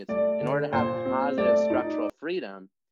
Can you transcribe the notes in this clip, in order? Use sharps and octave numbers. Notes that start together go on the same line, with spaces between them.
A3 D5
D3
A#2 C5
C4
A3 D5
D#4